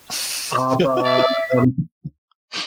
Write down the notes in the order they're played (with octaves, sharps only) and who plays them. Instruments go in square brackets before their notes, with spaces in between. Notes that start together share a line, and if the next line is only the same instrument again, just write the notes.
[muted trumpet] D5 [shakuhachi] E5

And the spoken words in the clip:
aber ähm,